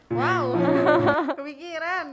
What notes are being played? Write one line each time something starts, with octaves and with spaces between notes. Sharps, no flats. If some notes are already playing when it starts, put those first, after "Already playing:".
A#2
F3 C#4
A2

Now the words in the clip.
Wow. Kepikiran.